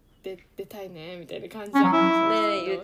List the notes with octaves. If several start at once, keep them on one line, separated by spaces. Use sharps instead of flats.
C#4
F#3
E4